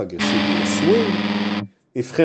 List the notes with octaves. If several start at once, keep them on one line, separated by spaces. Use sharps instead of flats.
G#2 D4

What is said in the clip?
אגרסיבי לסווינג. נבחי